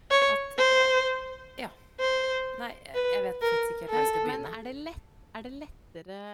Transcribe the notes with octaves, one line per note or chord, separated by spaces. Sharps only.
C#5
C5
C5
B4
A#4
A4